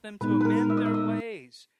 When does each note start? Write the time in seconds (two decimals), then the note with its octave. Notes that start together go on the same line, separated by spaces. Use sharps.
0.21 A#2 G#3 B3 D#4 B4
0.41 A#4 B4
0.70 E5
0.77 D#5
0.86 E5
0.94 D#5